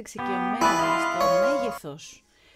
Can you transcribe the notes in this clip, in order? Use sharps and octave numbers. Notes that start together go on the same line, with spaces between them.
B3 G4
E4 G#4 B4 D5
D#5 F5 C6
C#5